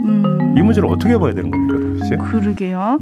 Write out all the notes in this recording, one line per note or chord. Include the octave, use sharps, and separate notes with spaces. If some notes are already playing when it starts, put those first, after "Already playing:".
Already playing: B3
D#3
D#3
B3
F#2
F#3
B3
F#2
G#4
C#4
C#4
G#4
F#2
G#3
F#2
G#3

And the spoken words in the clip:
음, 이 문제를 어떻게 봐야 되는 겁니까, 도대체? 그러게요.